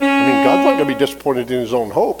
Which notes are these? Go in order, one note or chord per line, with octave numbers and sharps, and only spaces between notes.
C#4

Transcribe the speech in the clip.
I mean, God's not going to be disappointed in His own hope.